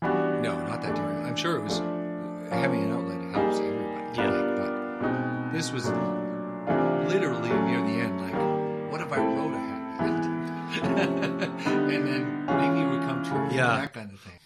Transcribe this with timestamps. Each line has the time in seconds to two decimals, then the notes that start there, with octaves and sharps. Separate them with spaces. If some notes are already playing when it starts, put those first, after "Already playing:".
0.02 E3 G3 B3 D4 F#4
0.85 E3 A3 D4
1.68 F3 A3 D4
2.51 F3 A#3 C#4
3.34 G3 A#3 D#4 G#4
4.18 G3 B3 D4 F4 A#4
5.01 B2 G#3 C4 D#4
5.84 A#2 F#3 A3 D4
6.67 C3 E3 A3 D4 F4
7.50 F#3 A3 C#4
8.33 D#3 G3 A#3
9.15 A3 C4 E4 A4
9.99 E3 G#3 B3 E4
10.82 C3 F3 A3 C#4
11.65 D3 G3 B3 D#4
12.48 E3 G#3 C#4 F4
13.31 C#3 E3 A3